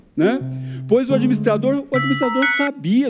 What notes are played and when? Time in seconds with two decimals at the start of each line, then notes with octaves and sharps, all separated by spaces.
0.22 C4 F#4
0.41 C3
1.10 D3 G#3 A3
1.94 C#3 E6 B6
2.23 A#5
2.42 F#6 B6 C#7